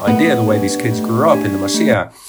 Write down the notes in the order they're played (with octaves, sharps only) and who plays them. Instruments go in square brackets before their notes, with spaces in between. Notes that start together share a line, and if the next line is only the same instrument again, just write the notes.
[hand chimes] A3 [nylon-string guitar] B3
[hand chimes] D4 G4
A3
D4 G4
A3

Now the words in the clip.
idea, the way these kids grew up in the Masia,